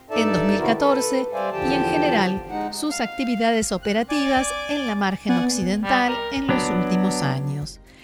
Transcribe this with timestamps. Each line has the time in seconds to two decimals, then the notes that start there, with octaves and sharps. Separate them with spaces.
0.11 G2 D#4 A4 D5 E5 A5
0.58 C3 D#3 C4 E4 F#4 A#4
0.77 A4 B4
1.33 G3 C5 D5 E5 F5 G#5
1.52 E2 D3 F3 G4 G5 A5
2.50 G#3 D#4 F#5
2.91 F5
3.83 F#6
4.09 D5 G#5 D6
5.29 B3 D5 F#5 G#5
5.84 G3
6.08 A#4
6.49 F#3 B3 D4